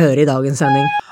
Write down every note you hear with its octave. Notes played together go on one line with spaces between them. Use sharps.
G#5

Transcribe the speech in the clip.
høre i dagens sending.